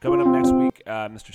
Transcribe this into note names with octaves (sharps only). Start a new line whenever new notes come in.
F4
C4
C4